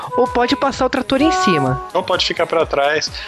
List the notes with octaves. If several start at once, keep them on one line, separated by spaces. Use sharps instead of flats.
B4
F#4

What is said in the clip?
ou pode passar o trator em cima. Ou pode ficar para trás.